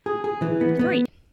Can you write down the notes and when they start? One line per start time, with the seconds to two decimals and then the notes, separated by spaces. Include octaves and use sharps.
0.06 G#4
0.24 G#4
0.42 E3
0.61 B3
0.79 B3